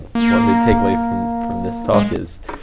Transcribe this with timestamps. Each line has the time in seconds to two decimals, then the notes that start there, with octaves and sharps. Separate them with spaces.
0.15 A#3
1.94 G#3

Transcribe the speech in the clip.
one big takeaway from from this talk is